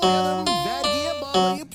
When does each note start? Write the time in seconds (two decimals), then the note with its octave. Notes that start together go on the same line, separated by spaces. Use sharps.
0.03 F#3
0.47 F4
0.84 D4
1.34 F#3